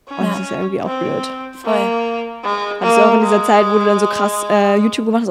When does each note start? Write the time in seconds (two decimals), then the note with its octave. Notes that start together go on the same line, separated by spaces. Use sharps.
0.08 C#4
0.87 C4
1.65 A#3
2.44 G#3
2.82 A#3
3.22 G#3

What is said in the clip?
Und Ja. das ist ja irgendwie auch blöd. Voll. Hattest du auch in dieser Zeit, wo du dann so krass äh, YouTube gemacht hast,